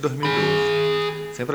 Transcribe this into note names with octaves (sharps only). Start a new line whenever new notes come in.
G#4 B5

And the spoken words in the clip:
2012. Sempre